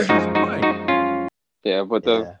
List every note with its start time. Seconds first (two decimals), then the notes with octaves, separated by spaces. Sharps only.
0.09 F#2 F3 G#3 D#4 F#4
0.35 D#4 F#4
0.62 D#4 F#4
0.88 C#4 F4